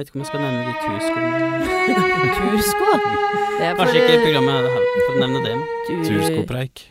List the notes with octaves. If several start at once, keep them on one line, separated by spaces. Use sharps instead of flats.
D#4
E4
F#4
G#4
A#4
B4
A#4
G#4